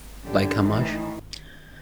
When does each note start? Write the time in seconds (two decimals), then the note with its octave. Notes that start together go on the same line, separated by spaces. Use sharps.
0.24 F#2 D3 G4
0.61 A2 D#3 E3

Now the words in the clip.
like Hamas?